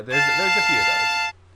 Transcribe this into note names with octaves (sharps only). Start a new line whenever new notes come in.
F5 A5